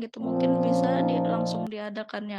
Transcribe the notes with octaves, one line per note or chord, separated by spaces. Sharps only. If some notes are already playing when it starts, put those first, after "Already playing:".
A#2 F3 C4
C#4
D#4